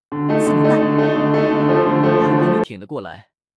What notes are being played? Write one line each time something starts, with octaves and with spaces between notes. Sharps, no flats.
D3
A3 D#4
D3
A3 D#4
D3
A3 D#4
D3
A3 D#4
D3
F3 A3
D3
F3 A3
D3
F3 A3